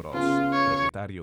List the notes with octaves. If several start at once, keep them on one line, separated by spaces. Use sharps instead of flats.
C#3 B3 F4
C#5